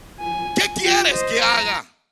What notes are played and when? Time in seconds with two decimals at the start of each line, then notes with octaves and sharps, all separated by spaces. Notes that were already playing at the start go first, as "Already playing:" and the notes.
0.20 G#5
0.81 F4 G5
1.11 C5 D#5
1.42 A#5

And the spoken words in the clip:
¿qué quieres que haga?